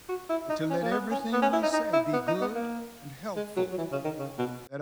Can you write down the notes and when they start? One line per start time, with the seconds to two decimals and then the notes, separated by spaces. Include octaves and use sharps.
0.09 F#4
0.29 E4
0.49 D#4
0.69 C#4
0.82 A#3
0.91 B3
1.10 C#4
1.32 B3
1.42 C#4
1.53 E4
1.62 D#4
1.73 D#4
1.93 E4
2.13 B3
2.27 D#4
2.41 B3
2.55 A#3
3.36 G#3
3.56 F#3
3.72 F#3
3.78 E3
3.92 C#3
4.04 D#3
4.19 C#3
4.38 B2